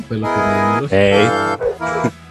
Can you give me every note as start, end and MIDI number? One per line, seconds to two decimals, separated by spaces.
0.23 0.79 59
0.23 0.79 64
0.23 0.79 68
0.23 0.79 70
0.23 0.79 75
0.23 0.79 80
1.11 1.54 43
1.11 1.54 52
1.11 1.54 69
1.11 1.54 77
1.11 1.54 91
1.80 2.07 52
1.80 2.07 58
1.80 2.07 64
1.80 2.07 70